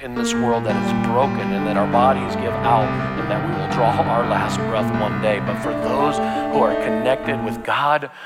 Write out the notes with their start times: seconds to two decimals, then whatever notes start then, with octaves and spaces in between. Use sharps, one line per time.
0.16 A#3
0.34 A#2
0.52 A#2
0.69 G3
0.87 A#2
1.05 A#2
1.22 G3
1.40 G3
1.58 D3
1.75 G1
1.93 G3
2.11 G2
2.28 A3
2.46 C2
2.64 C3
2.81 C2
2.99 C2
3.17 D#3
3.35 G1
3.52 D#3
3.70 G1
3.88 G2
4.05 G1
4.23 G2
4.41 C2
4.58 A3
4.76 A#2
4.94 C2
5.11 C2
5.29 C2
5.47 A2
5.64 D4
5.82 A3
6.00 G4
6.17 A3
6.35 D4
6.53 A3
6.70 D#4
6.88 A3
7.05 A3
7.23 A#2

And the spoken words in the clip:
in this world that is broken and that our bodies give out and that we will draw our last breath one day, but for those who are connected with God,